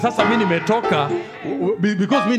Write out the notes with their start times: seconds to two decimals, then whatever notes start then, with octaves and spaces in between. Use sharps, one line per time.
0.19 A1 G#4 D6
0.83 G4 A4
2.12 D#5 G#5 D6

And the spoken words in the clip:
sasa mi nimetoka because mi